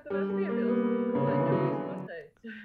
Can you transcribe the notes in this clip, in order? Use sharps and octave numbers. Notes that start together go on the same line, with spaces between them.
G3
G3
A#3
B3
C#3
D3
E3
F#3